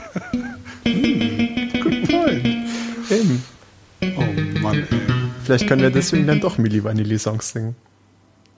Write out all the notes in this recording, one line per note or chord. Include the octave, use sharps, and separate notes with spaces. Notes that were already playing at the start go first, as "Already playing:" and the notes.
B3
A#3
A#3
A#3
A#3
B3
B3
B3
D4
B3
A#3
F#3
D#3
D#3
D#3
D3
A#2
B2
G#3
F#3
F3
F#3
G#3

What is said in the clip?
hm, good point. Eben. Oh Mann, ey. Vielleicht können wir deswegen dann doch Milli Vanilli Songs singen.